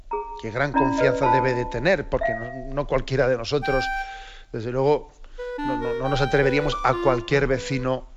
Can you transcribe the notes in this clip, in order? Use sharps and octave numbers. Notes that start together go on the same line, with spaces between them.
G#4 A#5
C#4 E4 D5 A#5 B5
B4 D5 D#5
F4 C5 A5
E5 F5
G5
B4
D4
A#4
G5
B4
D6
F4
E3
B4